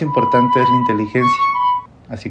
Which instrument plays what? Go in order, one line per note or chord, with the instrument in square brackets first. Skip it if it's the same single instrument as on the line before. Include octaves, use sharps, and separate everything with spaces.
[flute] B5
C#6
C#6
B5